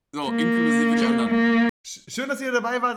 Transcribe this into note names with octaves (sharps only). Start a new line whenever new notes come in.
A#3
A#3